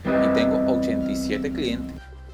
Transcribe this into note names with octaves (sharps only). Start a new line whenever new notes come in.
E2 G3 C4 E4 B4 D#5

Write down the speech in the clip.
Y tengo 87 clientes.